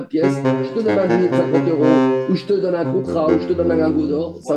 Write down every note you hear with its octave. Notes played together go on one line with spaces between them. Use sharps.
C#3
C3
G#2
A#2
C3
C#3
C3
C3
F2
F2
F2